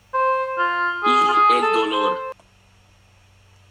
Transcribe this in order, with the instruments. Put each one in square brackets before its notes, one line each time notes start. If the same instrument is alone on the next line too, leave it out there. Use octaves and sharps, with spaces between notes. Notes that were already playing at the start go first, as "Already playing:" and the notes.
[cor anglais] C5
F4
G#4
F4
G#4
A4
C5